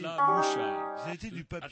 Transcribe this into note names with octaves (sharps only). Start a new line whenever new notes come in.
C#4
G3
D#4